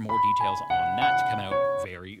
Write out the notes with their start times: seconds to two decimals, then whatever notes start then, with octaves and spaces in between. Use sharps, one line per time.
0.09 B5
0.40 G#5
0.70 F#5
1.02 F#5
1.51 C#5